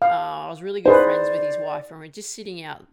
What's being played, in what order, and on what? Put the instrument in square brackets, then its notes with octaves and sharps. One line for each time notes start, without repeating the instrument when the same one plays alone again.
[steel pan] F5
[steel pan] D#4 G#4 B4 [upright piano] C5 [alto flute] D5